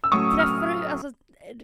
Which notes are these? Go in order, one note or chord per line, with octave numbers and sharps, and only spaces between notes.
E6
A2 F#3 A3 C#4 C#6 D#6
F6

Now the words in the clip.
Träffar du, alltså